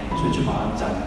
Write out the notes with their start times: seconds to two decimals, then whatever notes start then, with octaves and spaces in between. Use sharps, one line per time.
0.11 F#1 F#2 E3 B5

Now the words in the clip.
所以就把它染